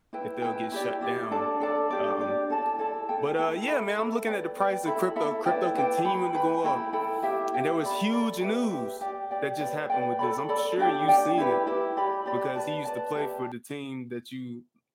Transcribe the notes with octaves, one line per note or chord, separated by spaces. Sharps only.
E4 B4 G5
E4 B4 G5
E4 G4 D5
E4 G4 D5
D4 A4 D5 A5
D4 A4 D5 A5
D4 G4 D5
D4 G4 D5
E4 A4 D5 A5
E4 A4 D5 A5
E4 A4 G5
E4 A4 G5
A4 E5 B5
A4 E5 B5
B4 D5 G5
B4 D5 G5
E4 A4 E5 B5
E4 A4 E5 B5
E4 B4 D5 G5
E4 B4 D5 G5
B4 G5 B5
B4 G5 B5
E4 A4 G5 B5
E4 A4 G5 B5
E4 G4 E5 G5
E4 G4 E5 G5
A4 D5 B5
A4 D5 B5
G4 B4 E5
G4 B4 E5
G4 D5 G5
G4 D5 G5
B4 D5 G5
B4 D5 G5
A4 D5 B5
A4 D5 B5
D4 G4 D5 G5
D4 G4 D5 G5
E4 G4 B4
E4 G4 B4
G4 D5 B5
G4 D5 B5
B4 D5 A5
B4 D5 A5
G4 B4 E5 A5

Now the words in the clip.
if they'll get shut down. Um, but uh, yeah, man, I'm looking at the price of crypto. Crypto continuing to go up, and there was huge news that just happened with this. I'm sure you've seen it because he used to play for the team that you